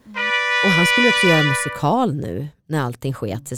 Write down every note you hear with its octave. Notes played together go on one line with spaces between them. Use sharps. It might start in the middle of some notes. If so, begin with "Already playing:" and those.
B4 D5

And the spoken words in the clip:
Mm. Och han skulle ju också göra musikal nu när allting sket sig.